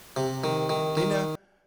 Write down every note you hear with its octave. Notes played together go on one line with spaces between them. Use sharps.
C3
D#3
D#3
D#3